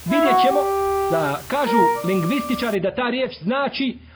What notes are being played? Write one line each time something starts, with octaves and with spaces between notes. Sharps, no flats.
E4
F#4
G4
A#4
D5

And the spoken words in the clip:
Vidjet ćemo da kažu lingvističari da ta riječ znači